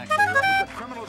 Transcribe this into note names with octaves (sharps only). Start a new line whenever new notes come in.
D#5
G#5
F#5
C#5
G5